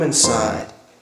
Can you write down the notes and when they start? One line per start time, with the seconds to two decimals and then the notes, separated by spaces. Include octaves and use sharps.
0.23 F2 D#3 A#3 C5